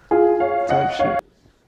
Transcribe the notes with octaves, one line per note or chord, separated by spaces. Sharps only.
F4 G#4
C#5 F5
D#5 F#5
C#5 F5